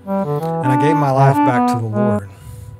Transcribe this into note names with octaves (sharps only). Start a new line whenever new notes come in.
G3
D3
E3
D4
C#3
D4
B3
G#3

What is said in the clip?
And I gave my life back to the Lord.